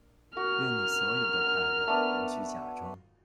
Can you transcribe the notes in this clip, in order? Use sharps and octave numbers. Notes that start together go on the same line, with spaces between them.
F#4 A#4 F6
A3 B3 D4